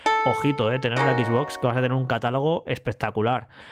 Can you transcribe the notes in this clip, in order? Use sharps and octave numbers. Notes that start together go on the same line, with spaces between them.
A4
A#3 C#4 D#4 F#4